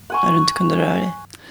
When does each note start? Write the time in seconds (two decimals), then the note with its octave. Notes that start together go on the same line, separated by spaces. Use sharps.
0.10 F#5 G#5 C#6